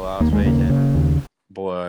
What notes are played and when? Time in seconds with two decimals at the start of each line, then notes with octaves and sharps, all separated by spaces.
0.20 D#2 A#3
0.33 G#3
0.45 C#3 A#3
0.70 C#3
0.95 D#2